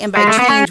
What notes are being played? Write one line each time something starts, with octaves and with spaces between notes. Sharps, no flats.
G#3
A3
B3
C#4